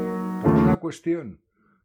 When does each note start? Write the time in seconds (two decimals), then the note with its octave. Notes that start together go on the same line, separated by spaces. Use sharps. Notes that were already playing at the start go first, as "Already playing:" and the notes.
Already playing: F#3 A#3 D#4
0.44 D#2 C#3 A3 C#4 F4